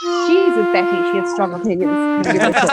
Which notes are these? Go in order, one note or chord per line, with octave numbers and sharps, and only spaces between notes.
F4
D4
D#4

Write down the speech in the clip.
Jesus, Betty, she has strong opinions.